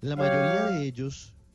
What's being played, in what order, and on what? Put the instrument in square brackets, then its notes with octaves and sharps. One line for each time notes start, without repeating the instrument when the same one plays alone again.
[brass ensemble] F#3 F5 [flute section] G4 C#5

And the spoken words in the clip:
La mayoría de ellos